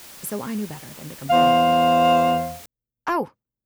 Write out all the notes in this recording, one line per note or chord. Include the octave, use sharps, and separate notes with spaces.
E2 C5 F5